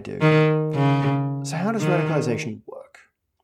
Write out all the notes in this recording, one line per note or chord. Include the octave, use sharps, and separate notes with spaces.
D#3
C#3
D#3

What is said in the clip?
do. So, how does radicalization work?